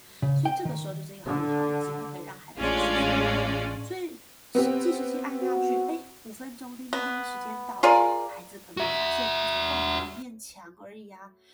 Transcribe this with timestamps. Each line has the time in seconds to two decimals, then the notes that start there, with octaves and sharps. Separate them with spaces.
0.22 C#3
0.45 G5
0.65 D#3
1.24 D3
2.58 A1 G#3 C#4 D4 F4 D5
4.55 B3 C4 G4
5.41 F#4
6.93 B3
7.83 F4 G#4 A#4 D5
8.77 F#4 E5